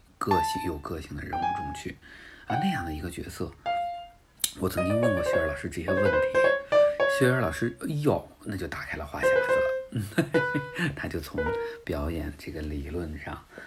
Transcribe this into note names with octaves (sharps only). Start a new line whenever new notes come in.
A5
G5
G#5
F#5
G5
F5
D#5
D5
C#5
D5
C5
C#5
C#5
C5
B4
C5
C5
C#5
D5
C#5
C5
B4
C5
B4
B4
A#4